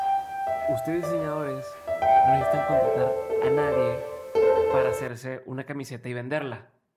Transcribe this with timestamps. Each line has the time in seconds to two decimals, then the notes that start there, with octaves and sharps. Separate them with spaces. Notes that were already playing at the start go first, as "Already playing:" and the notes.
Already playing: G5
0.47 E5
1.03 D5
1.87 E5
2.02 G5
2.16 G5
2.28 E5
2.41 D5
2.53 E5
2.72 C5
2.85 A4
2.95 C5
3.30 A4
3.43 A4
3.57 D5
3.72 C5
4.35 A4
4.42 C5
4.56 A4
4.70 C5